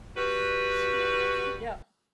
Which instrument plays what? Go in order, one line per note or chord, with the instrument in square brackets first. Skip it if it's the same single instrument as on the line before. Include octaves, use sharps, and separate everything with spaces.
[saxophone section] G3 F#4 B4